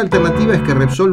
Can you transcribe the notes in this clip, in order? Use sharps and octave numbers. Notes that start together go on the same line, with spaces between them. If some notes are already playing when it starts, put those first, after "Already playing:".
D2 B4
D2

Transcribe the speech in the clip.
alternativa es que Repsol